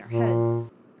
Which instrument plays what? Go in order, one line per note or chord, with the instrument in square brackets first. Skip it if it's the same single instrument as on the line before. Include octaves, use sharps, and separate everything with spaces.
[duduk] A#2